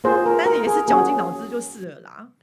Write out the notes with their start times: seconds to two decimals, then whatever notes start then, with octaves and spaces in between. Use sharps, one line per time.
0.04 A#3 F4 G#4 C5
0.26 A#4
0.46 A#4
0.67 G#4
0.88 A#3 C#4 F#4 G#4